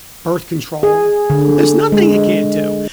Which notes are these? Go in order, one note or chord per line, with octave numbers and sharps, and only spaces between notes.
G#4
D3
G#3